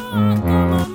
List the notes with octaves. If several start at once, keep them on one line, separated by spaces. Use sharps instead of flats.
G#2
F2